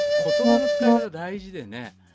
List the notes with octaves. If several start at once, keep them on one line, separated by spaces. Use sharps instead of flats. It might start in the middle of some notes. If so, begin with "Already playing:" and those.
Already playing: D5
A#3
B3
A#3